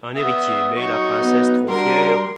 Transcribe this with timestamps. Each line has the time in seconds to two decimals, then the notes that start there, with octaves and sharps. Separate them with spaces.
0.16 B3 E5 D#6
0.77 F#3 D#4 F#4 C#6
1.21 B3
1.68 G3 D4 F#4 A#4 C6